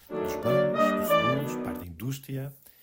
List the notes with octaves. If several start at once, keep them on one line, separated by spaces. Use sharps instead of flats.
D#3 F#3 A3 D4
F#3 A#3 D4 D5
G3 A#3 D4 D#5
E3 A3 C#4 D5
D#3 F#3 B3 D4